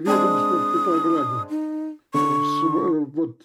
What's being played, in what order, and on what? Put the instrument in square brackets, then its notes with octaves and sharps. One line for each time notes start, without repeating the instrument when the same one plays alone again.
[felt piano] G#3 C4 D4 [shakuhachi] D#6
[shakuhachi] D#4
[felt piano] D3 [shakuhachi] C#6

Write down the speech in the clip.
ведомства в Петрограде в, вот,